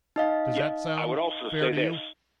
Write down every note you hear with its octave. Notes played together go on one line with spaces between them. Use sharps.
D#4 D#5 F5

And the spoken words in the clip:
Does Yeah, that sound I would also fair say this.